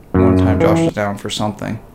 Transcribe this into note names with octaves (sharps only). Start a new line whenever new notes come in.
F#2
E3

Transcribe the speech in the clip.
One time Josh was down for something.